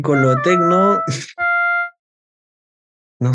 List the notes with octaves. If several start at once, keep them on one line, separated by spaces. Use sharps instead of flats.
F5
E5
D5
E5
F5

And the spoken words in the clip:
con lo de tecno, no